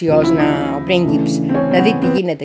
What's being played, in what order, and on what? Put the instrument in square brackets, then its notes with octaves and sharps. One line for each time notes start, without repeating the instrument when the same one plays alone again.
[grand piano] D#2 C#3 F3
[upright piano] E4
D#4
[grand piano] C#3 E3 A3 D4
[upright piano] C4
C#4
C4
B3
[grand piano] B3 [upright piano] C4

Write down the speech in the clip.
ιός, να, ο πρίγκιπς, να δει τι γίνεται